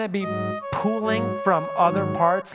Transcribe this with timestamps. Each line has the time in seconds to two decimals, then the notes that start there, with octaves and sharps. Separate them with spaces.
0.22 G#2 F#3 D#5
0.61 C#5
1.02 G#2 F#3 C#5
1.84 G#2 D#3 F#3